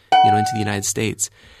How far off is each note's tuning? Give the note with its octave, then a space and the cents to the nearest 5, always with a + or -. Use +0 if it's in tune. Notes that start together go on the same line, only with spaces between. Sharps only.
F#5 +20